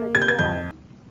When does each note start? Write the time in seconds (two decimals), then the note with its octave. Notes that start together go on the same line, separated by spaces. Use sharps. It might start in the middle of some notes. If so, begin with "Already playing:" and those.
Already playing: A#3
0.15 C3 G#6
0.22 G6
0.28 G#6
0.39 F2 G6